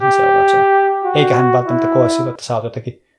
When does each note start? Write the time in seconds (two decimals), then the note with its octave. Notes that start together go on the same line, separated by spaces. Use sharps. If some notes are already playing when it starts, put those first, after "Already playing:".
Already playing: G4
1.04 F#4
1.66 E4